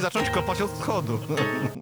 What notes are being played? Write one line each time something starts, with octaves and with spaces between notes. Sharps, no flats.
D#2 G#2 A#4 C5 G5
A2 D#3
C3 G#3 D#4 A4 C#5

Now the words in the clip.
zacząć kopać od wschodu.